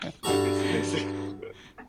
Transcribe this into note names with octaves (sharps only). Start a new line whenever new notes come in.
G2 E4 F#4 A4 A#5 C#6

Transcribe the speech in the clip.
没事没事。